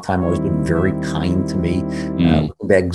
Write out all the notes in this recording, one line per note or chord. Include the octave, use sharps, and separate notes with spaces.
D#2 D#3 G3 C4 E4 C#5
E5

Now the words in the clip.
time. Always been very kind to me. Mm. Uh, back